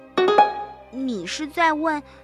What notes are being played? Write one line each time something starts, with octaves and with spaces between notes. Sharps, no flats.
F#4
G#4
G#5